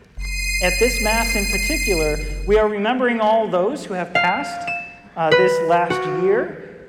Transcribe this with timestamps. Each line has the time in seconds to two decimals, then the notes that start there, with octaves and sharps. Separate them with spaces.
0.17 F#1 C7 D#7
4.15 F5
4.67 E7
5.31 B4
5.90 F#4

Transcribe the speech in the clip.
At this Mass in particular, we are remembering all those who have passed uh, this last year,